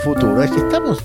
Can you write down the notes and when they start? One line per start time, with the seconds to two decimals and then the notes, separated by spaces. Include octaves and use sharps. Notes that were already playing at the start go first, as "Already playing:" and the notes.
Already playing: D5
0.16 C4
0.51 E4 A4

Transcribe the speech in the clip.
futuro es que estamos